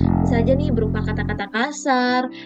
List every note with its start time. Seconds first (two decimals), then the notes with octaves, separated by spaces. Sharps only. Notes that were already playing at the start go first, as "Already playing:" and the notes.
0.01 F1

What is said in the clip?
Bisa aja nih berupa kata-kata kasar,